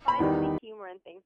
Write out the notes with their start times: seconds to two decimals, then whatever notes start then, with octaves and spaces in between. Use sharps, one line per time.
0.08 B5
0.19 E2 D#3 G3 D#4